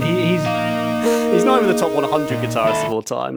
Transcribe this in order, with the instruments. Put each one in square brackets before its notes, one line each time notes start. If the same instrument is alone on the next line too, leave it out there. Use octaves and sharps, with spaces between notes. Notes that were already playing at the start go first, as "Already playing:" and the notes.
[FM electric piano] A#2 F3 [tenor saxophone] D#4
[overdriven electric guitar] A#3 F5
[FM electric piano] A#4
[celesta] G#4
[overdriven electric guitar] A#2
[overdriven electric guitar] D#2 A4 [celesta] E5 B5